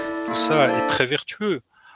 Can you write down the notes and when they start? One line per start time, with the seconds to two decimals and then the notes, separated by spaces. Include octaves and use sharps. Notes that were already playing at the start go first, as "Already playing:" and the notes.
Already playing: E4 A4 D5
0.28 A#3 E4 A4
0.62 C5
0.69 D4 A4 D5